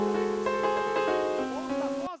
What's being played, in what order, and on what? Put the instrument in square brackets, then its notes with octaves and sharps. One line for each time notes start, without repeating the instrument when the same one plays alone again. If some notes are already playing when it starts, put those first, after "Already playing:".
Already playing: [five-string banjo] G#3 [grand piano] F#4 G#4 A4 C5
[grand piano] F#4 A4
C5
A4
G#4 C5
C5
A4
G#4 C5
D#4 F#4
C4
C#4